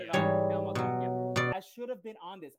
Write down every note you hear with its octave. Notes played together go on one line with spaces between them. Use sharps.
G#2 E3 G3 C#5
B2 F#3
B2 D5